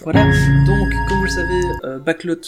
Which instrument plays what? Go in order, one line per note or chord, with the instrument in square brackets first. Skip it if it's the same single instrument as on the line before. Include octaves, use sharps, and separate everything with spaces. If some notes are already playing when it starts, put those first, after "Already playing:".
[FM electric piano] A1 F2 C#3 A#5 G#6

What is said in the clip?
voilà. Donc, comme vous le savez, euh, Backlot.